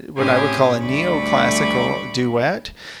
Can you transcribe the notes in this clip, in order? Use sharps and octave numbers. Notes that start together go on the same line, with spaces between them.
A2 C4 C#4 G4 G#4 G#5
D2 G3 A3 B5 C#6 D6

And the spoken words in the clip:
what I would call a neoclassical duet.